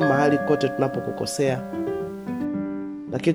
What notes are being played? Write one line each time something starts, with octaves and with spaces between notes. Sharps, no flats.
C#5 F5 D6 G#6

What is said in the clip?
mahali kote tunapokukosea. Lakini